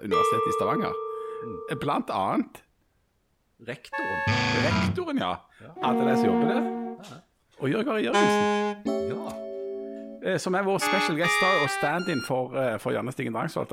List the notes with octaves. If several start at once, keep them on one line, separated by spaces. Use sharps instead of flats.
A4 A#4 D6
C#5 A5
A2 B3
F#2 A2 E4 F6
A#3 F#4
G#3
A3 C#4 G4 C#5 E5
D4 G#4 C#6
G#4 A#5 D6
G4
F6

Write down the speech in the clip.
universitetet i Stavanger. Blant annet Rektoren. rektoren, ja. Alle de som jobber der. Og Jørg Ari Jørgensen. Ja. Eh, Som er vår special guest star og stand-in for, eh, for Janne Stigen Drangsvold.